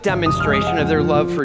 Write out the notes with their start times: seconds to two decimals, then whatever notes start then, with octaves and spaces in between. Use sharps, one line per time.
0.08 G#1
0.26 F1 D#6
0.40 F6
0.45 G#3
0.53 D#6
0.61 G#3
0.67 F#5
0.79 F2 F#5
0.97 F3
1.15 F3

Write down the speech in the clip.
demonstration of their love for